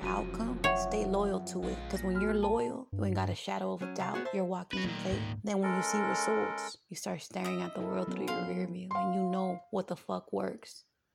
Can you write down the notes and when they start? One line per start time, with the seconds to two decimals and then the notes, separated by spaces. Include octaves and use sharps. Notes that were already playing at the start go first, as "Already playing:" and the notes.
0.02 F1 F#2 F3 F#4 D#7
0.64 C#5 E5 F#5 G5
1.63 A#1 G#3 F4
1.96 A#2 A#6
2.15 F#4 F6
2.43 A5
2.92 G2
3.81 F#3 C#4
4.00 C3 F5 A5
4.14 B3 F#4 G#4
4.25 C5 E5 A5
4.73 C4 F#4 B4
4.84 A#2 D#3 F#3 A3
5.11 D2 G#2
5.63 G#3 C#4 A4 A#4
7.44 D#5 E5
7.80 E4 A4 A#4
8.07 F#3 B3 C#4
8.27 F5 C6
8.91 F5 C6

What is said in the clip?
outcome, stay loyal to it. Because when you're loyal, you ain't got a shadow of a doubt. You're walking in faith. Then when you see results, you start staring at the world through your rear view and you know what the fuck works